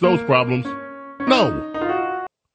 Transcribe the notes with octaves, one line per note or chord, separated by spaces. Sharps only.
A#3
C#4
C#4
D#4
D#4
F4
F#4